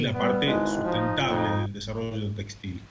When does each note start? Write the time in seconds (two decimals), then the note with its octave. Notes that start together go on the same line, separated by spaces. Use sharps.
0.15 G3 B3 B4 D5
0.45 G#1 G#3 D#4 E4 F#4
0.84 F3 D#4 F4
1.27 F2 D#4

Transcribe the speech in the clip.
la parte sustentable del desarrollo textil.